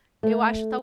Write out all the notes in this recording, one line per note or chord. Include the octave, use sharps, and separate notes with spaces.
A3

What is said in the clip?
eu acho tal